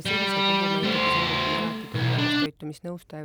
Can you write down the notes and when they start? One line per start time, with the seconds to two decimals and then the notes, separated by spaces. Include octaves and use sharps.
0.06 G3
0.83 A3 C5
1.95 B1
2.18 D4